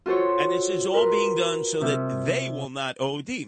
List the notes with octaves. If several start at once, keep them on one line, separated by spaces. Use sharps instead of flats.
F4 F#4 A4 C5 C#5
A#4 B4 C6
C3 G3 G6